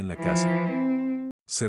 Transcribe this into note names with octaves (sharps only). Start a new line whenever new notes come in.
E3 F3
C4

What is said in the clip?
en la casa. Se